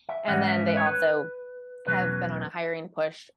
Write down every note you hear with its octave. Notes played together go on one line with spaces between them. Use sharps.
E5
G#2 E3 G#3 C#4 F#5
E5
B4
C#5
B4
E2 B2 F#3 A3 C#4 B4